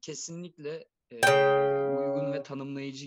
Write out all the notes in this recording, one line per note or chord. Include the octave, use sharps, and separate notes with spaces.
C#3 G5